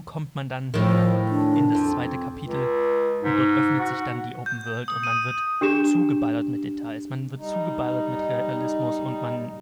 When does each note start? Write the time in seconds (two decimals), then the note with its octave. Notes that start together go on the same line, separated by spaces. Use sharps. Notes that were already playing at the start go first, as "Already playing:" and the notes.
0.74 A2 D#3 F3
1.30 D4
1.75 F2
2.44 C#2
3.23 G#2
3.80 F#4
4.46 G6
4.88 D#6
5.03 D#7
5.61 D4 G4 G#4 E7
7.37 G3 D#4